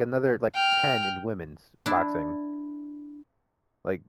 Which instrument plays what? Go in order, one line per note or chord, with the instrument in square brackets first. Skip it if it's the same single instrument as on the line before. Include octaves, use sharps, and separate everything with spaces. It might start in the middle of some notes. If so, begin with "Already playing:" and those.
[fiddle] G5 F6
[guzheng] D4 E4